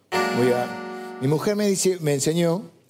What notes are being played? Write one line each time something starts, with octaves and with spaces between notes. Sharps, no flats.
F#3 G#3 A#3 D4